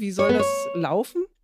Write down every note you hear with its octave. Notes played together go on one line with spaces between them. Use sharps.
C#5
B3
C#5